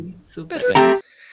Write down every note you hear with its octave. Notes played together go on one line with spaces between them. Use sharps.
B4
A3 C4 G4 A#5